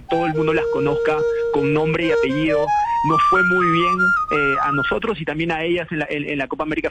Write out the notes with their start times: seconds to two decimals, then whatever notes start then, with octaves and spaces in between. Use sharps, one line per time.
0.09 G5
0.34 A#4
1.99 C5
2.09 A#4
2.28 C5
2.47 D5
2.66 G#5
2.85 A#5
3.10 D6
3.35 F6
3.60 D#6
3.80 D6
3.98 F6
4.17 D#6
4.27 D#6
4.36 F6
4.54 D#6
4.74 F6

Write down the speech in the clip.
todo el mundo las conozca con nombre y apellido. Nos fue muy bien eh, a nosotros y también a ellas en la, Copa América